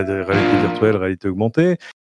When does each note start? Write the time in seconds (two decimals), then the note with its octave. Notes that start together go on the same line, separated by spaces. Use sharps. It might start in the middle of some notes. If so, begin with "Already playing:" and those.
Already playing: E4
0.33 A2 F3 A#3 D4 F4